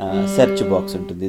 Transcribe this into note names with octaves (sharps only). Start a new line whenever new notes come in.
G3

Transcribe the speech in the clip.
సెర్చ్ బాక్స్ ఉంటుంది.